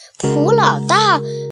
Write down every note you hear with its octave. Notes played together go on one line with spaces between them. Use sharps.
C#3 G#3 F#4 A#4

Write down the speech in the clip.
普老大。